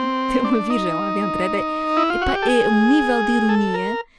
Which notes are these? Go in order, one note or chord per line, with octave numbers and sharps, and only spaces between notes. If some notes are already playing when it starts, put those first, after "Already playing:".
Already playing: C4
D4
D#4
E4
F4
F#4
G4
A4
G#4
A4
A#4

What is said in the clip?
tem uma virgem lá dentro. Era, epá, é um nível de ironia